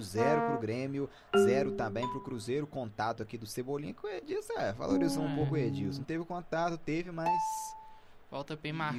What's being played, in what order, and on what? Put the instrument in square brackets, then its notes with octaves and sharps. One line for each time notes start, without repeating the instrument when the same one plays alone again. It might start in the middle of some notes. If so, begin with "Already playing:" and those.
[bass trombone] A#3
[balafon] G#3 G4
B5
[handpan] C#4
C#3
[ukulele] A5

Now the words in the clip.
Zero para o Grêmio, zero também para o Cruzeiro. Contato aqui do Cebolinha com o Edilson. É, valorizou é. um pouco o Edilson. Teve contato, teve, mas Volta bem marcada.